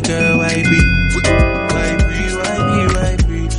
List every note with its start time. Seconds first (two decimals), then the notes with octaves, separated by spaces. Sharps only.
0.20 F#3 G#3 D#7
0.63 C3 F3 C4 F#6 C7
1.25 E4 G4 C5 D5 D#5 B5
2.40 G3 F4
2.58 F2 A2 D3 B3 C#4 D#6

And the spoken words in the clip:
Girl, why be? Why be? Why be? Why be?